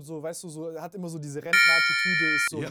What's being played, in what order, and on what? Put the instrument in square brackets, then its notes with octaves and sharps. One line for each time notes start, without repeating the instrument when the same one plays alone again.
[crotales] F6 A6 A#6 C#7 D7